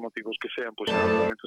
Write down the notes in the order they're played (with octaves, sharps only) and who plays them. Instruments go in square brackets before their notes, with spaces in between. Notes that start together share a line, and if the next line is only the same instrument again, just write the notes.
[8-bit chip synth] F#2 A3 [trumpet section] B3 C4 A5 [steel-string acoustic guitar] A4 [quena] D5